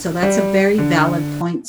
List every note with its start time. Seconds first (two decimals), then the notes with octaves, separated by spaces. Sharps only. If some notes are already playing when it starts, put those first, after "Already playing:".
0.23 G3
0.78 D3